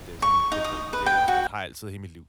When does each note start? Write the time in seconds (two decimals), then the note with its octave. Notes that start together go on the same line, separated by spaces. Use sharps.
0.22 C#6
0.52 D#4
0.64 D#6
0.93 B4
1.06 G5
1.28 F#4